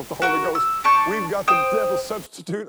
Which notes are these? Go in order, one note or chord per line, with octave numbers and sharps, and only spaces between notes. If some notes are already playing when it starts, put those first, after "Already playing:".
F#4 A#4
E6
D4 A5 C#6 G6
C5 G5 D#6 G6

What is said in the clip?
with the Holy Ghost. We've got the devil's substitute